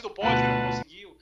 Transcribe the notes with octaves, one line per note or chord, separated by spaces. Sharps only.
D2 B2 F4 B4 F#5 A5